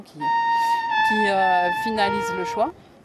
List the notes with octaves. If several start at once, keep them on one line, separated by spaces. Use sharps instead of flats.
A#5
A5
A5
A#4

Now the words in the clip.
qui, qui finalise le choix.